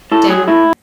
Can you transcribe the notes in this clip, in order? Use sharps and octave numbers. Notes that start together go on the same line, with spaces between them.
A2 A4
F#3 G#4
A2 E4